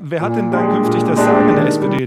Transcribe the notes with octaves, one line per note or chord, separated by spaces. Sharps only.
A#2
G#3 D4 G4
A#2
G#3 D4 G4
D#3
G3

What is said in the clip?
Wer hat denn dann künftig das Sagen in der SPD?